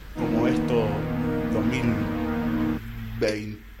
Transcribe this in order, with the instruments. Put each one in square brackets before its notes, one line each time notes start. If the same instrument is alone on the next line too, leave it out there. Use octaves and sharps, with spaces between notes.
[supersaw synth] F2 A#2 D#3 A#3 B3 D#4